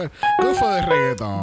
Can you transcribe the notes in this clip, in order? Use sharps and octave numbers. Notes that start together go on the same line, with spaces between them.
G#5
F#4
G5
B4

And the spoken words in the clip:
good, good for the reggaeton.